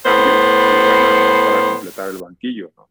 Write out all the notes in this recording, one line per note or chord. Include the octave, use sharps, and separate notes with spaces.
A2 B3 C5